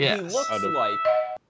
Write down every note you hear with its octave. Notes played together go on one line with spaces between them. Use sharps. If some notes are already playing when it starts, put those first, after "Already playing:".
E5
D#5 F#5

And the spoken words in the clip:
He, he looks Out of- like